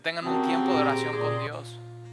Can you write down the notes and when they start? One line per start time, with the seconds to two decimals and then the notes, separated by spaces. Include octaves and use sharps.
0.22 C#3 G3 A#3 C4 F#4 A5 D#6
0.62 G4 G#4 C5 A#5 D6
1.13 A#2 G#4 D5 C6 D#6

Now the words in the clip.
tengan un tiempo de oración con Dios.